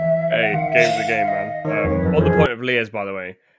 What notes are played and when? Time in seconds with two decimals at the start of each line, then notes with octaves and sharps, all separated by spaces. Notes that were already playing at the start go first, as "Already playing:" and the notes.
Already playing: E3 E5
0.42 F#5
0.54 D#3 F5
0.68 E5
0.83 F5
0.96 F#5
1.09 F5
1.28 D#5
1.65 D#3 C#5
1.84 F2 F3 A#4
1.93 B4
2.03 F#2 F#3 A4
2.17 E3
2.21 F3 G#4